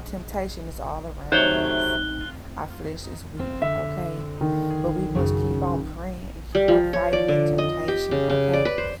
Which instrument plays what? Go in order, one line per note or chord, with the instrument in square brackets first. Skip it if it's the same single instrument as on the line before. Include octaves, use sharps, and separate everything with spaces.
[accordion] C3 F#3 A3 [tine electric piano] D#4 [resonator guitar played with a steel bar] C5 C#5 [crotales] F#6 G7
[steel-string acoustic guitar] C4
[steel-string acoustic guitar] D3 [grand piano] E5
[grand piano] D#3
[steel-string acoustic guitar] F#2 C#3
[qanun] G3
F3
C#5
D5
D3
D#5
G4
C#3
C#3
D5
B4
C5